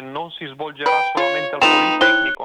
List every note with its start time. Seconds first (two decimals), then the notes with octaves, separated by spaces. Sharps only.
0.86 B4 G5
1.17 F4 C#5
1.62 A3 C4 D#4 F4 B4 G5 E7 F7
2.01 E4 C5 C#5 G5 F#6 G7